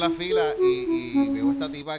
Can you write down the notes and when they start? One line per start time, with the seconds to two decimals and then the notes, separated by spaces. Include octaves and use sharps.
0.02 E4
0.30 A4
0.58 F#4
0.86 E4
1.13 C#4
1.42 C#4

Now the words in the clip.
la fila y, y veo esta tipa